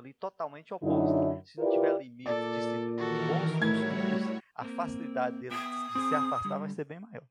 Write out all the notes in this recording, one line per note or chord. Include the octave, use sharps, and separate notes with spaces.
F#2 D3 F#3 D#4 E4
E4 F4 G4 A#4 B4 D5
A#2 A4 D5
D#3 E3 F#4 A4 A#4
A2 G3 A3 E4 F#4 C#5 G#6
A#3 C4
B3 E5 G5 D#6
C4 G#4
D3 G3